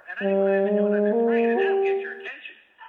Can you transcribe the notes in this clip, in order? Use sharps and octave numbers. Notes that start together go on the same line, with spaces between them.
G3
G#3
A#3
G4